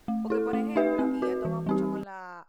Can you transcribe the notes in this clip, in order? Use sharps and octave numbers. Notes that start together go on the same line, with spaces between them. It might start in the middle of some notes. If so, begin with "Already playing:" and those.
A3
E4 A4
A3
D#4 G4 B4 E5
C4
F#4 B4
E3
G3 C4 D#4 G4